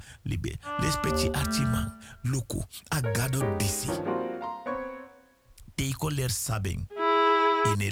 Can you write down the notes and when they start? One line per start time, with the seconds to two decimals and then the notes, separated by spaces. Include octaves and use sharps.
0.65 D4
1.01 D#2
1.38 G3 A3
3.04 A#4 C#5
3.40 G#3 B3 C#4 D#4 G4
3.88 G2 D#3 F3 C#4
4.05 F3 G3 A#3 C4 F4 F#4
4.41 F5 A#5 C6
4.66 B3 C4 C#5 C#6
6.95 E4 G#4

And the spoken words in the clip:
Libe, lespeci archimang. Luku, a gado disi. Teiko ler sabing. Ine